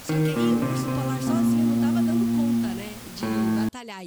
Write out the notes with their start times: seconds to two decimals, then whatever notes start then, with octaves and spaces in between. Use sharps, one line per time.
0.09 D#3
0.36 A#2
0.62 C3
0.88 C3
1.27 A#2
3.23 A2